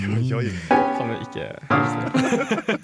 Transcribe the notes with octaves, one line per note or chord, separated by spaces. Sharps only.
B3 C#4 G4 G#5
A#2 D3 C#5 F5 D#6
C4